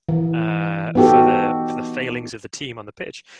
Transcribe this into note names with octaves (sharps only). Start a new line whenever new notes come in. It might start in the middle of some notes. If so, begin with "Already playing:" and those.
E3
B3 D#4 F#4 G4 A4